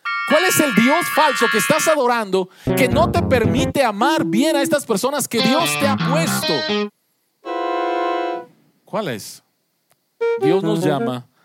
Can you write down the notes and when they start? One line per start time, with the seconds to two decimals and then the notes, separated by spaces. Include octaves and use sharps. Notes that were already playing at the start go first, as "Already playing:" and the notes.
0.05 D6 F6 A#6 C#7
0.30 C#6 G#6 A6 D7 F7 F#7
0.75 F6 C7 C#7 E7
1.12 D6 E6 F#6 A6 A#6 G7
1.40 C#6 E6 F6 G#6 A6 F#7
1.58 D#7
2.67 C3 F#3
2.91 C#2 G2 A#2
3.16 F2 G#2
3.44 G2 B2 E3 B3
3.56 G#1 F2 C#3 C4
4.01 E4
5.39 C4
5.60 D3
5.82 G#2
6.00 E2
6.27 C2
6.43 D#4
6.69 G#3
7.46 E4 F4 G#4 B4 C5 F#5
10.21 A#4
10.42 G4
10.62 E3
10.82 F#3
10.98 A#3